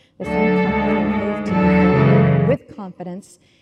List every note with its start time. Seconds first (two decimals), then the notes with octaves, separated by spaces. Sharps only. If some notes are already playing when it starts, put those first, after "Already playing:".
0.23 D2 D3 F#3 A4
0.65 D2 D3 G#3
1.08 G#2 G#3
1.50 E2 D3 F#3 A4
1.92 F#2 C#3 E3 G#3